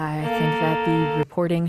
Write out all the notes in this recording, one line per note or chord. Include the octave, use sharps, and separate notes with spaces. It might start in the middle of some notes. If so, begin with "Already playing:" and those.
A#3 A4